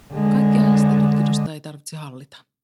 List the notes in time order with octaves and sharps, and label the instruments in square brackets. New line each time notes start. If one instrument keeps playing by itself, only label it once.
[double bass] D3 G#3